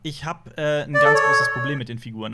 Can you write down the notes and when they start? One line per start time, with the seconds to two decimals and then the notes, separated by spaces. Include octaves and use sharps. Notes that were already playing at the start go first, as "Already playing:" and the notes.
0.94 D5
1.04 A4
1.14 C#5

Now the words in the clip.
Ich habe äh, ein ganz großes Problem mit den Figuren.